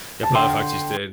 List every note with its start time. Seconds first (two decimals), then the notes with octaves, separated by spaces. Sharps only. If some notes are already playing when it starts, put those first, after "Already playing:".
0.23 A5
0.35 D3 G5 C6